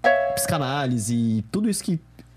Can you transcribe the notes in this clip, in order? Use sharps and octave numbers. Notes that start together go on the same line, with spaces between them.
C#5 E5 F5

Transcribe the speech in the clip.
psicanálise, tudo isso que